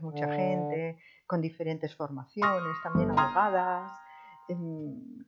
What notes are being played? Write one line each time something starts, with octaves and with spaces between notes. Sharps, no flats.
D3
C6 C#6 D#6 F6 A#6
G1
G5 A#5 C6 D#6 F6 G#6